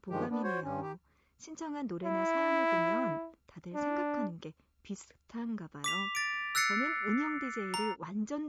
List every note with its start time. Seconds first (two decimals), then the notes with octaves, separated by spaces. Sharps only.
0.10 G2 D#3 F3 G#3 G4
0.30 B3 D4
0.43 F#4 C5 C#5
0.63 G2 C#4
0.82 G4
2.05 E4
3.74 D4
5.84 D6 B6 F7
6.15 A6 D7
6.55 E6 F#6 A6 C7 C#7
7.74 A#5